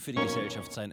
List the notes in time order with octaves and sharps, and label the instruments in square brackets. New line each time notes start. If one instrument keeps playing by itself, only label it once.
[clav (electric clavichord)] B2 F#3 A#3 D#4 A#4 [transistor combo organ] C#4